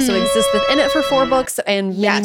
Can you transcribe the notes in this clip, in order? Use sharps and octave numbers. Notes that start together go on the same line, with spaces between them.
C#5 E5
E3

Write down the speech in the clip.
also mm-hmm. exist within it for four books and many yes.